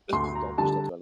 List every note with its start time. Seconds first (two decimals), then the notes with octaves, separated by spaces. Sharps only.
0.13 D2 C6
0.35 A#5
0.58 D3 G3 A5